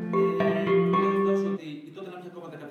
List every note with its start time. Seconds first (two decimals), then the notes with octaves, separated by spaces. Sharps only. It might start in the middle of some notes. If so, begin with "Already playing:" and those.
Already playing: F3 A3
0.13 G4
0.40 G3 E5
0.48 F3
0.55 G3
0.67 F3 G4
0.93 G3 G4